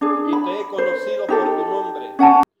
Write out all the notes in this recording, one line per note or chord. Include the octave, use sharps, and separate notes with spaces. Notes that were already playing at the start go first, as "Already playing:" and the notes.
D4 G#4
B5
C5
D#4 G4 A4
C#4 F#5 G#5 A5